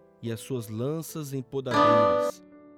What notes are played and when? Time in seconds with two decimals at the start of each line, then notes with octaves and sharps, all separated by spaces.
1.71 E4
1.74 D4
1.76 B3